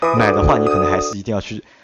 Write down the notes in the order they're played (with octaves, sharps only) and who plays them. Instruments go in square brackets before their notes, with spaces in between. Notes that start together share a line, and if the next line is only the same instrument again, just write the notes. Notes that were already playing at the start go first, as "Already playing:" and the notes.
[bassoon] E3 [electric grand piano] D6 D#6
[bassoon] D2
[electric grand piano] D#6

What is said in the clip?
买的话，你可能还是一定要去